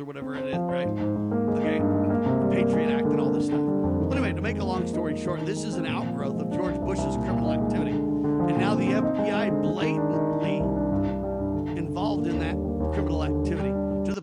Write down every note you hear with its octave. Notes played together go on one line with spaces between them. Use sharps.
C4
C5
F3
C5
G#2
G#2
G#2
A#3
G#3
D#4
G2
G#3
A#3
C3
G3
A#3
G#3
G#3
D3
C4
D3
D3
G3
F2
D#3
C4
C4
G#3
A#3
F3
D#4
D#4
D#3
D#3
G#3
C4
A#2
F3
G#3
F3
D4
C2
C2
C2
A#2
A#2
D#4
G#3
D3
D3
D3
D3
F3
A#2
C4
C4
D#4
G#3
G#3
D3
G#3
D#3
D4
D#3
D4
G3
C2
D4
G2
G2
G3
G2
D3
D3
D3
D3
A#3
D#2
G3
A#3
D#2
D3
D#2
D3
G3
G3
D4
G3